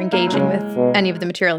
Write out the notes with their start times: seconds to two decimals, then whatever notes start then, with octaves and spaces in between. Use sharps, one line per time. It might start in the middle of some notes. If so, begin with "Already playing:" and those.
Already playing: D#4 E4
0.12 A#3
0.27 F#3
0.33 C#3 G#3
0.76 B2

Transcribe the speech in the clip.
engaging with any of the material,